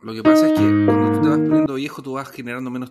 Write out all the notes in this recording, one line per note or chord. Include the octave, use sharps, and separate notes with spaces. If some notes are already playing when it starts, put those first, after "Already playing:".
D#4
G#2
A#3
D#3
D#4